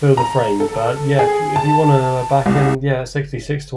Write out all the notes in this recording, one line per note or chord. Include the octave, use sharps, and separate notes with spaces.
A#5
A4
G#4
A5
C2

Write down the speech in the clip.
fill the frame but yeah if, if you want to back in, yeah 66 to